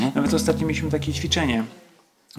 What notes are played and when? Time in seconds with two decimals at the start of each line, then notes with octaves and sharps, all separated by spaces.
0.17 A#3
0.26 E2 G#3 B3
0.46 C#3
0.66 E2
0.86 C#3
1.07 E2
1.27 E2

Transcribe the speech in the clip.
Nawet ostatnio mieliśmy takie ćwiczenie e,